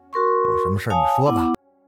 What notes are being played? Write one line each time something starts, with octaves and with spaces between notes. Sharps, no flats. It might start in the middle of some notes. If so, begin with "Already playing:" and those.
F#4 A#4 C6 C#6
C#5 F5 G#5 A5 D#6
B3 E4 F#5 D6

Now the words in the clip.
有什么事你说吧。